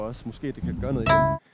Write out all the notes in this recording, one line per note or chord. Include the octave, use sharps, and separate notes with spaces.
D#2 F3 B3
A#1 G2
G#1 G#2 C#3
C#2 G2 C#3 E4 E5